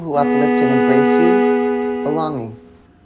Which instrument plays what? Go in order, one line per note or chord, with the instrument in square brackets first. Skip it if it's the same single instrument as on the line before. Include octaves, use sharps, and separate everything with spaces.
[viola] B3 G#4